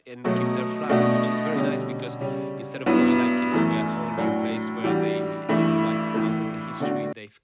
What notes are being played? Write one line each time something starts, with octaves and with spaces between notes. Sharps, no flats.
B2 F#3 A3
B2 A3 D4 F#4
D3 G3 C#4
C#3 G3 C#4
G2 F#3 B3 E4
F#2 E3 A3
A2 F#3 A3 D4 F#4
E3 G3 D4 F#4
G2 E3 A3 E4
A2 E3 A3
D3 A3 D4 F#4